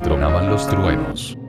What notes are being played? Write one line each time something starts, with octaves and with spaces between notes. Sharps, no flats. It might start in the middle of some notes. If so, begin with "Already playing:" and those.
Already playing: G#2 F3 F5
C#4
C#3 D#5
C#3
C#3
D#3